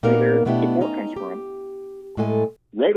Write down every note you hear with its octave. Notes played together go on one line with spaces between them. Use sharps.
A#2 A#3 B3 D#4 A#4 F5
B2 A3 B3 D4 E4 G4
C#4 D#4 A#5
G4
A2 G#3 A4 G#5